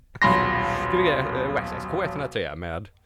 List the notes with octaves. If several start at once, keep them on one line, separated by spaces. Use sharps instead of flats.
D#1 B1 B5 C6 A#6